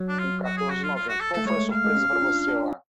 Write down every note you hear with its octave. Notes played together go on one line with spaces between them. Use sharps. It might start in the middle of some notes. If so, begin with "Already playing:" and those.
Already playing: F#3
D4
F4
F#4
G#4
F#4
F4
F4
F#4
A4
A3 A4
G#3 C#5
A3
F5
G#3
C#4
F4
D4
D4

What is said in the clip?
com 14,90. Qual foi a surpresa para você, ó?